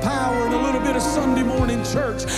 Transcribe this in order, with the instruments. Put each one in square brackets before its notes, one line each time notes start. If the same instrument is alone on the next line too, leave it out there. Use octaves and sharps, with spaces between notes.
[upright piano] C#4 [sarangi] A#4
[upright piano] D#4
D#4
F4
D#4
C#4
[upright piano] C4 [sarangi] A#4
[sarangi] G#4
[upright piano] C4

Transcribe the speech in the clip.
power and a little bit of Sunday morning church.